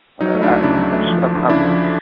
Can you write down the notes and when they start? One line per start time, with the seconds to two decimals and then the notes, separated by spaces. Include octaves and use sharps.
0.21 F#3 D#4
0.35 A3
0.42 D4 E4
0.50 D2
0.63 C#3 D4 E4
0.78 F#3
0.92 A3
1.07 F3
1.22 D2
1.35 D2
1.49 C#3 D4 E4
1.64 F3